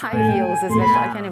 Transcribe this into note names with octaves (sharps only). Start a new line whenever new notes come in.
A2 A3 G#5
G5
G#5
A2 A3 C6
B5
G#5